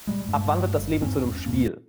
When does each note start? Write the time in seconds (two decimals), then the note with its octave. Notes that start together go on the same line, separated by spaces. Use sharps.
0.07 A#2 G3 G#3
0.28 G2 A3
0.78 G1 G2
1.02 E2 G#2 C4 C#4
1.46 E2 B2 A#3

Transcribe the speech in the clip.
ab wann wird das Leben zu einem Spiel?